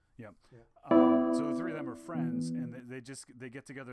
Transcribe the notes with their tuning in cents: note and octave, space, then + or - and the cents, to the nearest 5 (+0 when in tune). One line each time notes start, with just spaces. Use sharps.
B3 +40 E4 +0 D5 -20
E3 +0 B3 +0